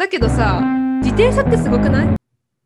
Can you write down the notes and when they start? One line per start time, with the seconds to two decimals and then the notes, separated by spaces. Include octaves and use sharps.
0.21 C2 B2 D3
0.60 C4
1.02 G#1
1.45 E1 E3 B3
1.66 G#1 G#2
1.87 F1 F#2 A2 D3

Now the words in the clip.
だけどさ、自転車ってすごくない？